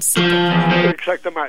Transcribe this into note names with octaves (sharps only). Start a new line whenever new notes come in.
F3
E2
F3